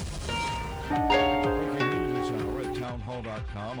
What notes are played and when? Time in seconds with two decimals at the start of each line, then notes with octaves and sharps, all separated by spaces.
0.29 A#4
0.90 D4 D#5 F#5
1.10 G#4 C#5 F5 A#5
1.44 G#4 C5
1.80 F#4